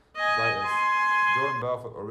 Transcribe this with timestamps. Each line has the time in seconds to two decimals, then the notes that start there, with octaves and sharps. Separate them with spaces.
0.16 D#5 G#5
0.62 G#5 C6